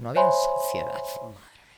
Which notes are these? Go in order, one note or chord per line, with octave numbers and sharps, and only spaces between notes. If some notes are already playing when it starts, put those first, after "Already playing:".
C5 C#5 E5 G#5 B5 C6